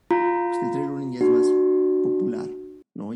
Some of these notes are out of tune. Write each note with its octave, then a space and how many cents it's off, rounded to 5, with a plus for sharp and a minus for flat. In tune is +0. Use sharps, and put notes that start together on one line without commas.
F4 +0 A#5 +0
D4 +25 F#4 +0